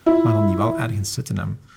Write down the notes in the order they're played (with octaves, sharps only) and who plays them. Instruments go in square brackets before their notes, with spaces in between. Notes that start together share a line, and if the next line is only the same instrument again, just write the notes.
[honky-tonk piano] E4 F4